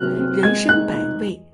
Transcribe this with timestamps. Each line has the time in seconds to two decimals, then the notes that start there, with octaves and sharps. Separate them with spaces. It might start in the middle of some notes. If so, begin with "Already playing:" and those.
Already playing: C3 F#3 C4 F6 F#6
0.18 C4
0.43 G#3 G#6
0.68 D#4 F#6
0.94 D#4